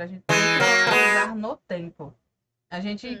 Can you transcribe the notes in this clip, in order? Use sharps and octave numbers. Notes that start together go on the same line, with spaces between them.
E3 G#3
F#3 A#3
A#3
G#3 B3